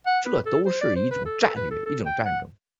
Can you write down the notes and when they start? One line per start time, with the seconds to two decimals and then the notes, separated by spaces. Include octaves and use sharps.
0.06 F#5
0.26 B4
0.46 A4
0.66 C5
0.81 D5
0.96 C5
1.11 B4
1.26 A4
1.41 A4
1.56 B4
1.71 A4
1.86 A4
2.06 G5
2.25 F#5